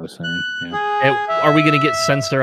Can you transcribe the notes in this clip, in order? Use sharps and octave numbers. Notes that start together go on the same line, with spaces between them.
F#6
G#4
E5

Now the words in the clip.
was saying, yeah. Uh, Are we going to get sensor